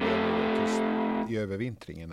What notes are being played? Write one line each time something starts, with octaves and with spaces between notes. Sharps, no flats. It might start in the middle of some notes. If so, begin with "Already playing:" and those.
C3 A3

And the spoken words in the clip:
det nu då tills i övervintringen?